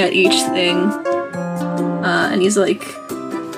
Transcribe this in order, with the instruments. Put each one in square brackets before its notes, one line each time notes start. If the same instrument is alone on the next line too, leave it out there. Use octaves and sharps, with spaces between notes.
[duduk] C4 [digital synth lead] E4
[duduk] D4
[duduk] F4 [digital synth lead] C#5
[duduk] F3
[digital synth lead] D4